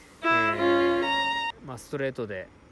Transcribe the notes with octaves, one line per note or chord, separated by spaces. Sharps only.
E4
C#4 F4
A#5